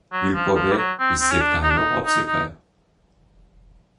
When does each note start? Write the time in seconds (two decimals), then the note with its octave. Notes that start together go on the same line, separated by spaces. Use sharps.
0.13 F#3
0.34 F3
0.55 F3
0.72 G3
0.78 F#3
0.99 C4
1.20 C4
1.32 C#4
1.41 D4
1.63 D#4
1.70 D4
1.77 D#4
2.05 D#4
2.28 D#4